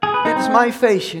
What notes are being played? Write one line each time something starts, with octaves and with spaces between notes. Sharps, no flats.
G#4
B4
D#4
C4